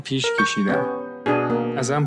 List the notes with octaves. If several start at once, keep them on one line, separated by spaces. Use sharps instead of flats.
A#4
C#6 G6 C#7
B3 C#4 G4
B2 D4 G#4
A#3